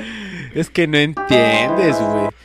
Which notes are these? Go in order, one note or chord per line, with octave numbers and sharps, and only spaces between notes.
G4
G#3
C5
E3
E5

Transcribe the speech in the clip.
Es que no entiendes, güey.